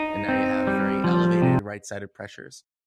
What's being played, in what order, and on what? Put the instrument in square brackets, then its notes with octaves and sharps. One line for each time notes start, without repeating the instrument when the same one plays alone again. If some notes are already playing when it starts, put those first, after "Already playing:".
Already playing: [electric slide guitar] D#4
C4
G3
F3
C3